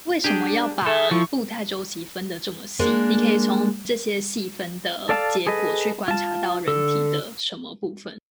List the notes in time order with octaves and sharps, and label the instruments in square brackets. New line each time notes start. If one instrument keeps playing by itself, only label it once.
[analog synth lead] D4 [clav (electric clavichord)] G4 G#4 G5
[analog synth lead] G#4 [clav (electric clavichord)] A4 [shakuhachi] E5
[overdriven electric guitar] F3 [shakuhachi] E4 [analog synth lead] C#6
[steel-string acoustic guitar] G#3 A#3 D4
[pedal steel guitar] A4 D5 F5 A5
G#4 A4 B4 D#5
F4 A5
D3 A4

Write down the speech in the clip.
为什么要把步态周期分得这么细？你可以从这些细分的结果去观察到人体的什么部分？